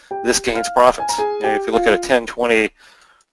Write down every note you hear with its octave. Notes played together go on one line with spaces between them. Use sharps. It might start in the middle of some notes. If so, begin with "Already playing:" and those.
G4 G5
F5 F6
G#5
A#5
G#4 G#5
G4 G5
F4 F5